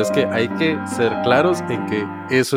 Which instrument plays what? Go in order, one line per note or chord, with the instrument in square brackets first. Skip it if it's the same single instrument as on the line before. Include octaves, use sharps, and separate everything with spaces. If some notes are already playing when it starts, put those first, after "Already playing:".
Already playing: [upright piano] G3 [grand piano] C5 D#5
[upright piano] G2
G3
G2
C4
C4
[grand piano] G#5
[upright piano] G2 [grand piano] D#5 G5
[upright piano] F3
F3
G2